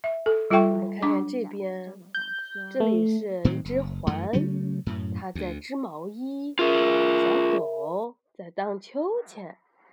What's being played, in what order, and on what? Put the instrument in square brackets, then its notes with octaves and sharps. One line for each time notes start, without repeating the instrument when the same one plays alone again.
[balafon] E5
A4
G3 F4 A4 E5 G5 C#6
D4 D6
[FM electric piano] G6
A3
[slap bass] A2 D#3 F#3 C4
F#1
F#2 E3 A3
C#3 F#3 A3 C#4
F#2 A2
D2
[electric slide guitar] F4 G#4 [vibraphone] A#4 E5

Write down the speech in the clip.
我们看看这边，这里是一只环，它在织毛衣。小狗在荡秋千，